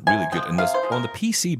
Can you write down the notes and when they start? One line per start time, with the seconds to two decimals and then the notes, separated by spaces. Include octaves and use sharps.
0.07 C3 G#5
0.32 F3 G#3 G5
0.58 C3 F5
0.74 C5
0.83 F3 G#3
0.92 A#4